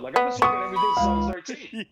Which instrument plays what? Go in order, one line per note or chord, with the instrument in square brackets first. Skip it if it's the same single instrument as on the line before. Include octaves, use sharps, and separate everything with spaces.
[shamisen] B3
[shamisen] B3 [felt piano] C#6 D#6
[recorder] B5
[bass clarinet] C#2 [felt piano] F5